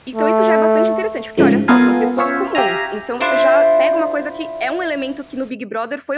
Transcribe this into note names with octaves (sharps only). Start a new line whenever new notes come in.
A3
G#2 C#3 F3 A3
B3 F4 A4 A#4 F5 G#5
C#4 F4 C5 C#5 E5
G4 E5 F5 G#5 A#5
D4 E4 F4 C5